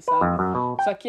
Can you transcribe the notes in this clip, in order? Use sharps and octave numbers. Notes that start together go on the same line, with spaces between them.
B4
F2
F#2
B2
G5